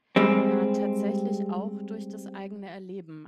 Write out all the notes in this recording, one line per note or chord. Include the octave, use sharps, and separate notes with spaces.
G3 G#3 C4